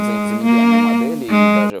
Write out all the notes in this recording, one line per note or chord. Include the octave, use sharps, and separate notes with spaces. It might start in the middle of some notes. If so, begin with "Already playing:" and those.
Already playing: G#3
A#3
G#3